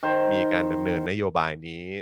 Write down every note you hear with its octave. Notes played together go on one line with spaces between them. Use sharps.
D#3 C5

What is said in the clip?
มีการดำเนินนโยบายนี้